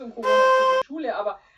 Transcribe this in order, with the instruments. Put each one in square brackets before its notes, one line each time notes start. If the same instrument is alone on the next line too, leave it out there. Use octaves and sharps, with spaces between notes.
[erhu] C5